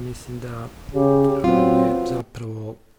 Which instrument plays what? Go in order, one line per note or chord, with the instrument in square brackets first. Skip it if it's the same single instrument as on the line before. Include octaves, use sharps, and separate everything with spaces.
[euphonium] C#3 [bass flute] G4
[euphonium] F#3 [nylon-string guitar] B3 F4 [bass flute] C4